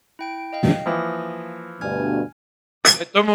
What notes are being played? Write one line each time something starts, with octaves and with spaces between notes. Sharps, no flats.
E4 G5 D7
D#5 F5 G5
E3 F3 A#3 D#6 A#6
D2 G2 B2 G#5 F6 G#6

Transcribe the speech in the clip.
Me tomo